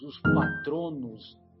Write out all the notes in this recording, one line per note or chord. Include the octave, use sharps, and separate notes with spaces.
F2 D#3 G#3 B3 D#4 F6
G6